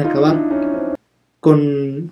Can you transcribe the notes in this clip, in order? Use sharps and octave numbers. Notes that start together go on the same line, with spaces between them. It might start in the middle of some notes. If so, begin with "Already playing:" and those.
D#4 F4
D#4
D4 E4
C#4 D#4
C4 D4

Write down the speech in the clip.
acabar con,